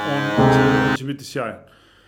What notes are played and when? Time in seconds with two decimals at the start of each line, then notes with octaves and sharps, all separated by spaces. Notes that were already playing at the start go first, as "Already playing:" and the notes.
Already playing: G#2
0.38 D2 C3 G#3